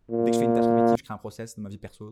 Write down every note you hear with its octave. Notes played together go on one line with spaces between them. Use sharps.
A#2